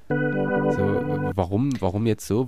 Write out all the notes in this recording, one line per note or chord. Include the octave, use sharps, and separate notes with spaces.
D3 B3 B4
G3
D3
D3
D3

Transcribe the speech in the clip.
So, warum, warum jetzt so?